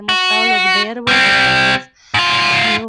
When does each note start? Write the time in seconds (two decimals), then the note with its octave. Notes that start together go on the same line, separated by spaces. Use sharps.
0.09 F#4
1.08 G3 C4
2.14 G#2 F4